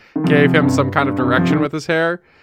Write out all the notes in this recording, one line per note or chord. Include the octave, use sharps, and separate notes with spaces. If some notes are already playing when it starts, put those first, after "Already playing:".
D#3
C3 F3
G2 C3
G2
G2
G2 C3
C3 F3
D#3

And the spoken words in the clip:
gave him some kind of direction with his hair.